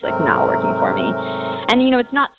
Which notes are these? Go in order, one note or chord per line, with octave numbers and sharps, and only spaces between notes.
G#2 C3 F#3 A3 C4 A#4